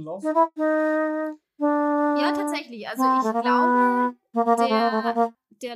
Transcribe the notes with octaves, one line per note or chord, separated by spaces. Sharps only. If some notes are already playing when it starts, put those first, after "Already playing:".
D#4
E4
D#4
D4
C4
A3
A#3
B3
A#3
A#3
A#3
A3
A#3
A3
A#3
A#3